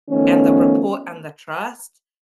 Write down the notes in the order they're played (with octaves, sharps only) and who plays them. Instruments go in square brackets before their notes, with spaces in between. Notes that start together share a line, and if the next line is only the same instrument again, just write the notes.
[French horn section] D#3 F3 A3 B3 C#4